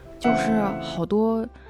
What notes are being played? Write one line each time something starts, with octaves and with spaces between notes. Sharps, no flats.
C#3 E3 A3 C4 E5 F#5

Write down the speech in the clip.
就是好多